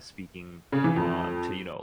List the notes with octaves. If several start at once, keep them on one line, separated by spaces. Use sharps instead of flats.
C#3
E3
F2